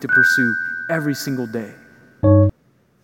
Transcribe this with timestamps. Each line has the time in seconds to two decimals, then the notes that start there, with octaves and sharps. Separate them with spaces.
0.09 F#6 G6
2.23 G2 D#4 C#5